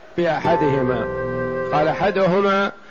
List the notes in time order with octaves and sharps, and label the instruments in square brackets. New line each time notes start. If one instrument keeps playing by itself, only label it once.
[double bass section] B1 E2 [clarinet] G4 [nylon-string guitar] A4 [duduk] C5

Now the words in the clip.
بأحدهما. قال أحدهما